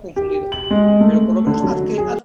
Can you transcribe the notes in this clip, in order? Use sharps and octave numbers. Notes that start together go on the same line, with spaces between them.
G4
F#7
G#3
A3
D3
F#3
G#4